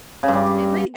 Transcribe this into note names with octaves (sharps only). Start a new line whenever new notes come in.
C#3
G2
G3